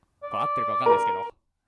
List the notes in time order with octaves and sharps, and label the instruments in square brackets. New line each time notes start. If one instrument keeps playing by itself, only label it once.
[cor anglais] D5
[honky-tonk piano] A#4